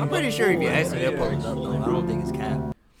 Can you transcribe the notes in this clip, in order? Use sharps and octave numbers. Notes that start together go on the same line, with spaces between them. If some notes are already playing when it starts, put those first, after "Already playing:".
Already playing: D3
D4
A3
F2
D3
D4
F3
D2
C3
D2
F3
D2
C3
D2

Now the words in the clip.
I'm pretty sure if you Full ask them, yeah. they'll pull it up Pull it though. I don't think it's cap.